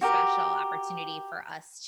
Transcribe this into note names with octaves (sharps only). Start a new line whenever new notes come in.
F#4 G4 A#4